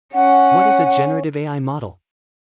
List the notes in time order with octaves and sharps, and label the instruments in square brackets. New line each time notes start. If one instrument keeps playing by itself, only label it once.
[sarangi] C#4 [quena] F#5